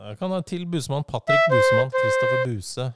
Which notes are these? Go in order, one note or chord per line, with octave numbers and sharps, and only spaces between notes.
E5
C5
C5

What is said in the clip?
kan være til Busemann, Patrick Busemann, Kristoffer Buse,